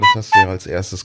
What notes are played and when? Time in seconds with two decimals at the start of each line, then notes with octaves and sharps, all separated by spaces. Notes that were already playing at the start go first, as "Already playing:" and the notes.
0.03 B5
0.32 A5